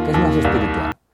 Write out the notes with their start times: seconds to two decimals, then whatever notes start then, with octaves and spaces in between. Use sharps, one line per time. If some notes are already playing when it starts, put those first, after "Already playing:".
Already playing: D#2 F4
0.14 D#2
0.45 C2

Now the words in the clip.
¿Qué es más espiritual?